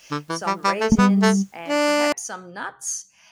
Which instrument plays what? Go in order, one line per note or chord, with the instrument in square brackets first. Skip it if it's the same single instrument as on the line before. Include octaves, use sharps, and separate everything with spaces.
[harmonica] D3
E3
G3
G3
A3
[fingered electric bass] A3
[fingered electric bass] G3 [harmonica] B3
[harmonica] A3
D4